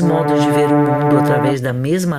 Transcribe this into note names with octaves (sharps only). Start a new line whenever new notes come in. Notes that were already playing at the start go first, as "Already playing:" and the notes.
Already playing: D3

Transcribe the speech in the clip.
modos de ver o mundo através da mesma